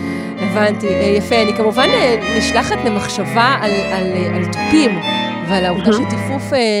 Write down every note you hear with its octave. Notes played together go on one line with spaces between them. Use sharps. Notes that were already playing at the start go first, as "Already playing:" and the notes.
Already playing: F#2 C#3 F3 A3
A2 F#3 A3 C4 D5
F2 C#3 F3 A3 C#5
A#2 G3 B3 D5
D2 C#3 E3 G#3 C4 D5
D#2 C#3 E3 D#5
B2 G#3 B3
C3 E3 G#3
D2 D3 F#3 A3 E5
G#2 F3 G#3
F#2 D#3 G#3 B3 D#4 G#5
A#2 G3 C4 D#4 A5
D#2 D3 G3 A#5
G#2 E3 G3 A#3 B5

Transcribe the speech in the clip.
הבנתי, אה, יפה. אני כמובן אה, נשלחת למחשבה על, על, אה, על תופים ועל העובדה mm-hmm. שטיפוף